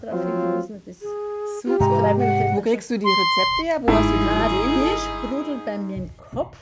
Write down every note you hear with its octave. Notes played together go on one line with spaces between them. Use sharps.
F3 F#3 C4 F4
G#4
F4 G4
G#2 C3 G#3 A#5
F#5
C6
G1 G#2 D#4 E4 G#4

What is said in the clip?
darauf hingewiesen und das Super. Wo kriegst du die Rezepte her? Wo hast du die Ah, Ideen die her? sprudeln bei mir im Kopf,